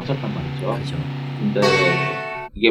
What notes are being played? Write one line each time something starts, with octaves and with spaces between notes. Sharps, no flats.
C#3 B3
A3 F#4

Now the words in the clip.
하셨단 말이죠. 그죠? 근데 이게